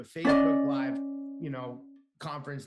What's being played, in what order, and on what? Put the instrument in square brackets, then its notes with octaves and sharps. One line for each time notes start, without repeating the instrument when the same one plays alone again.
[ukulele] C#4 D5 D#5